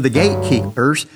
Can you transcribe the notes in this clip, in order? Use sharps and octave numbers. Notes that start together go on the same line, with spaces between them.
D2 G2 F#3 G3